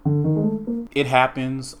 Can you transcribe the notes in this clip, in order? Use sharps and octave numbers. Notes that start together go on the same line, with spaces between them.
D3
D#3
G#3
A3
A#3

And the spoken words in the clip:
it happens.